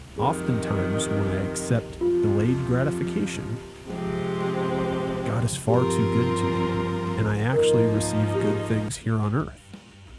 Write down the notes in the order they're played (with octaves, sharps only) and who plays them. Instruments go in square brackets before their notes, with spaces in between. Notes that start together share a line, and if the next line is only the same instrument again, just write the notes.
[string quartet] F2 C3 D#3 [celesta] G#4
[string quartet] F2 C3 F3 [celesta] F4
[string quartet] C3 F3 G#3 C4 G4
[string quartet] G2 F3 C4 F4 A#4 [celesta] G4
[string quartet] G#2 F3 A#3 D#4 [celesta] A#4
[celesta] G4
G#4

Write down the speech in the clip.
oftentimes when I accept delayed gratification, God is far too good to me, and I actually receive good things here on earth.